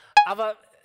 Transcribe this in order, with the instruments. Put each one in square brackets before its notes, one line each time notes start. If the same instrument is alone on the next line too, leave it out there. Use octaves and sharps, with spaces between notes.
[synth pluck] G#5